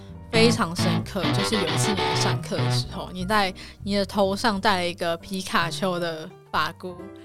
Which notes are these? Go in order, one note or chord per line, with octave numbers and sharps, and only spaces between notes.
A2 E3
A2 E3
B2 B3 D4
G4 B4
G4 B4
B2 G4 B4
F#4 A4
F#4 A4
B2
B2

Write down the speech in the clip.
非常深刻，就是有一次你来上课的时候，你在你的头上戴了一个皮卡丘的发箍。